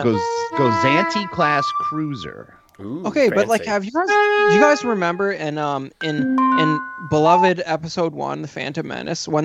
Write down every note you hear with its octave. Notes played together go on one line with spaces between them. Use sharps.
A#4
E4
D6
G#4 G#5
G6
C4
C6
F#6
A5